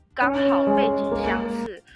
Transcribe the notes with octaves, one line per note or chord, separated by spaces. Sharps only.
C#4
G#3
A#3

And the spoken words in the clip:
刚好背景相似，